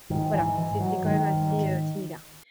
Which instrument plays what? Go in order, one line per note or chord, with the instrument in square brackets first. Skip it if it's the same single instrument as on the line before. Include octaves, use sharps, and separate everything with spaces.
[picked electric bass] G#2 D#3
E3
G#2
E3
G#2
F#3
G#2 D#3
G#2